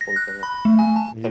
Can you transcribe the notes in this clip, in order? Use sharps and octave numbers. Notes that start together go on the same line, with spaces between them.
A#6
F#6
B5
A3
G#5
A5